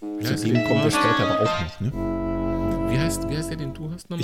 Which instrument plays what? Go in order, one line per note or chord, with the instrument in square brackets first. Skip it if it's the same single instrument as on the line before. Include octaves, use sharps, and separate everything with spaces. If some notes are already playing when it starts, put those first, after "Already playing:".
[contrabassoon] G#2
[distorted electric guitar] E5
[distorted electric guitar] C#4 [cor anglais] D4
[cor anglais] D#5
[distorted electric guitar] F4 A5
[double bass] F#1 E4